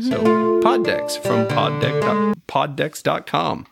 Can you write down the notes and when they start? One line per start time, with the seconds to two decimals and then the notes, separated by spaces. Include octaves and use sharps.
0.11 A3
0.25 F4
0.85 D4
1.25 G3
1.50 D3
1.82 D3
2.02 G#3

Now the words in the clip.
So pod decks from poddeck dot- poddex.com.